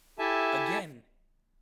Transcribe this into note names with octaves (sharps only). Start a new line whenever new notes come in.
E4 G4 A4 E5 G#5 A5